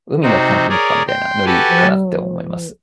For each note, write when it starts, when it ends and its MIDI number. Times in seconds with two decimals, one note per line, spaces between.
0.23 0.67 48
0.23 0.67 60
0.23 0.67 63
0.23 0.67 66
0.69 1.03 68
0.69 1.03 70
0.69 1.03 73
0.69 1.03 74
1.07 1.45 79
1.07 1.45 84
1.46 1.87 66
1.46 1.87 67
1.46 1.87 69
1.46 1.87 71
1.46 1.87 80
1.46 1.87 81